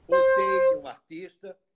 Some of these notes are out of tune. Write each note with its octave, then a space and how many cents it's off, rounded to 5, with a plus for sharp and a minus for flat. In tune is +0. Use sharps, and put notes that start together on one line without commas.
C5 +15